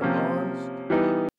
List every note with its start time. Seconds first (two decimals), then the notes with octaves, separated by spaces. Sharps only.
0.01 C3 F3 A#3 C#4
0.90 E3 G3 B3 D#4